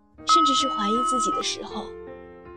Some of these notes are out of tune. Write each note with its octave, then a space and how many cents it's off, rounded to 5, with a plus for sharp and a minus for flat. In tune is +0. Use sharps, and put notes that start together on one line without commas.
E6 -45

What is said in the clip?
甚至是怀疑自己的时候。